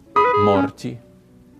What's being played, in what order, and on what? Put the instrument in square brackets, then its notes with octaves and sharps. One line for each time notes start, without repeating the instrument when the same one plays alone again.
[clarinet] G#4 [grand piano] B5 D#6
[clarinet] B4
G#4
C#4